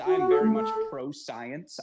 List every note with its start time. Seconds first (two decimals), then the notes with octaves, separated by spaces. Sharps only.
0.06 F#4
0.18 F#4
0.30 A4
0.42 A3
0.54 A4